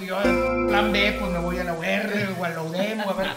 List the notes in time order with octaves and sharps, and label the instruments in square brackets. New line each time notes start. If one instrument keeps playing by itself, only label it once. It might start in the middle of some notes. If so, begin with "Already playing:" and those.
[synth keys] A1 B3 F4 C5 E6 D7